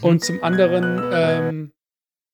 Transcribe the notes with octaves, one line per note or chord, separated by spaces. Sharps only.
B3 A#6
B2 F#6
G#6
B2
B3 F#6
B3 E6
F#6
B2
G#6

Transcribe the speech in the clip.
Und zum anderen ähm,